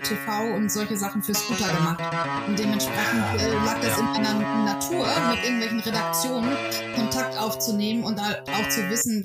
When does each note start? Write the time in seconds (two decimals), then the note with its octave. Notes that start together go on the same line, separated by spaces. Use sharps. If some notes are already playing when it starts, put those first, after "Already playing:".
Already playing: C#3
1.34 G#3
1.51 F#3
1.68 D#3
1.99 E3
2.12 E3
2.24 C#3
2.37 A2
2.62 C3
2.76 C3
2.87 A2
3.38 C3
3.51 C#3
3.64 A2
3.76 A2
3.90 C#3
4.15 C3
4.39 C#3
4.91 C3
5.04 A2
5.16 E3
5.28 F#3
5.92 E3
6.43 A2
6.94 C3
8.47 C#3